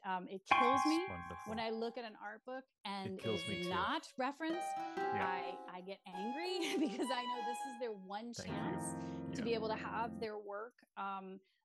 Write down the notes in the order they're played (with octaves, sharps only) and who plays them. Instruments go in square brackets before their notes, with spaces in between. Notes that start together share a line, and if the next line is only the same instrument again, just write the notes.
[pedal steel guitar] G5 G#5 C6 C#6
[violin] C#5
[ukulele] D#5 G5
[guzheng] E4 F#4
[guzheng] C4 C#4 [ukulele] G4
[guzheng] F#4
[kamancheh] G#5
G4
B5
G#5
[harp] F2 A2 D#3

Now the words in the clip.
Um, it kills That's me wonderful. when I look at an art book and it, it is not referenced. Yeah. I I get angry because I know this is their one Thank chance yeah. to be able to have their work um,